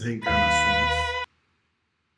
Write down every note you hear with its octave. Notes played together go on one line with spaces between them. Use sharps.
D#2 B4 F5 B6